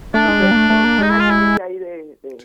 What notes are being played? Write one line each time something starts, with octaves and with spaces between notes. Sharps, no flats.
A3 D4
G#3
G3
A#3
A3
A3
A#3
G#3 D#4
E4
F4
E4